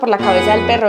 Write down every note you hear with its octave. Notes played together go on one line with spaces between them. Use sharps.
F2 A#2 G#4 B4 F#5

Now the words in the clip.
por la cabeza del perro